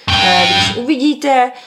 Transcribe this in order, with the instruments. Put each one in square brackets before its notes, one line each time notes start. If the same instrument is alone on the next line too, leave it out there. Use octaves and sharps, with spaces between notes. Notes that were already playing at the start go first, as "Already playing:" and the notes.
[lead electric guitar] G2 G5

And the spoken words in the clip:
Eh, když uvidíte,